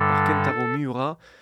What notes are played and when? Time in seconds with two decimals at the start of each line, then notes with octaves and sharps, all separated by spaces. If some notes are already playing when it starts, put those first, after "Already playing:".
Already playing: G2 D3 G3 A4